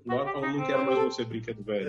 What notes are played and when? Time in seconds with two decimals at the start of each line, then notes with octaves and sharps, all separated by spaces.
0.09 F#4
0.26 G4
0.43 D#4
0.59 C4
0.75 C5
0.86 G4
0.97 A4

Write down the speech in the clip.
pro lado e falou, não quero mais você, brinquedo velho.